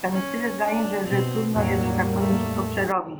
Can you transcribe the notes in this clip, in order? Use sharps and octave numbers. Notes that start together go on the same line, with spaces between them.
C#4
D4
B2 C4
E2 A2 F#3 G3 A#3
A3